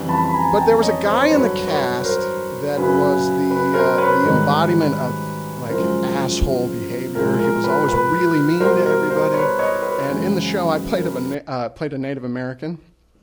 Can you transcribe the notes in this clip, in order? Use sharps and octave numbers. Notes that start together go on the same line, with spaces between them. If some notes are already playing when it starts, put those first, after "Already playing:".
Already playing: F2 C#3 E3 G3
A5 B5
B5
G#5 A#5
G5 A5
C#5 D#5
C5 D5
G2 D3 F#3 B4 C#5
B4 C#5
A#4 C5
F#2 C#3 F#3 B4
B4
A#4 C5
B4 C#5
G#2 D#3 G3
F#2 C#3 F3 G#3 A#4 C5
A2 F3 G#3 A#4
A#4
B4
B4
B2 G3 A#4 C5
A#4
A#4 C5
B4 C#5
C#5 D#5
B4
F#2 C#3 E3 G#3 B4
A#4
B4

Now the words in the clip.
but there was a guy in the cast that was the, uh, the embodiment of like asshole behavior. He was always really mean to everybody. And in the show, I played, a, uh, played a Native American.